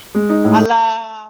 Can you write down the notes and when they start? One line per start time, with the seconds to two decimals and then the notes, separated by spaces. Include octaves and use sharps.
0.15 G#3
0.29 D#4
0.44 A2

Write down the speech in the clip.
Αλλά